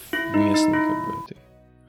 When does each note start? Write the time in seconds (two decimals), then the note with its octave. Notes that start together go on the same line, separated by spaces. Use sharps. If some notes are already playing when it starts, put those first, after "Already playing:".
0.13 E4
0.34 D#4
0.54 D#4
0.74 E4